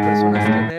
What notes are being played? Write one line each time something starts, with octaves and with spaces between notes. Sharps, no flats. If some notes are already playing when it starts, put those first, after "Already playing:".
Already playing: G#2
G#2
A2